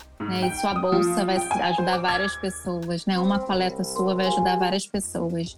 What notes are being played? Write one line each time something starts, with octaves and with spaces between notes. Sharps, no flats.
G#2
G5
D#6
F3
G5
G#5
C5
D6
G#6
C4 B5
C2
A#4 C6
F#4 G4 F5 G#5